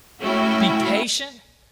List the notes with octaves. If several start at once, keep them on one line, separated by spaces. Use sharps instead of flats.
A3 C#4 E4 F#4 G5